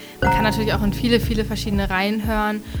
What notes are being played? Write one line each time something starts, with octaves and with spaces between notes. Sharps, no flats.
A1 C#3 C5 F#5 A#5